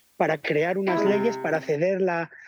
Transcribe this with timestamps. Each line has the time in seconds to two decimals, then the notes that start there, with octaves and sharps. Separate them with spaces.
0.88 E4
0.97 G#3
1.06 C3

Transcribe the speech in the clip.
para crear unas leyes para ceder la,